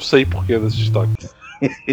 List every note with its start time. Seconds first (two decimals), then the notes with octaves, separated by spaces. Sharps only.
0.24 F2
0.36 F#2
0.63 A2
0.71 A#2
0.77 A2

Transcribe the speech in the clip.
sei por que desse estoque.